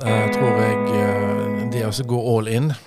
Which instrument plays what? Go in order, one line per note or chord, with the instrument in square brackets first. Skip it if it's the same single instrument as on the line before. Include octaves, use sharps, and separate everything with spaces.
[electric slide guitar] G#3 B3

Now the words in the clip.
tror jeg, det å gå all in.